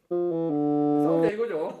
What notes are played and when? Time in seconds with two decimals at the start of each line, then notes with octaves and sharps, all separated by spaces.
0.11 F3
0.32 E3
0.50 D3
1.08 E3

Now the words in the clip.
싸우자 이거죠.